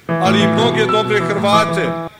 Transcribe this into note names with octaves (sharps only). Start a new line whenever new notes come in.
E3
A2
E3
B2
B2
B2 E6
B2
E3
A2
E3 D6
E3
E3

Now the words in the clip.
ali i mnoge dobre Hrvate,